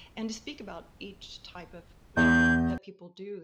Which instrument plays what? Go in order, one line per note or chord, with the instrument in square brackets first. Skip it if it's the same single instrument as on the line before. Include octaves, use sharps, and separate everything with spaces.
[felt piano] E2 [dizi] G6